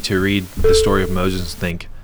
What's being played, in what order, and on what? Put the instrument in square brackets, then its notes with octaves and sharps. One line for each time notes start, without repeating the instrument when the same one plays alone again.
[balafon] A4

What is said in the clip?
to read the story of Moses and think,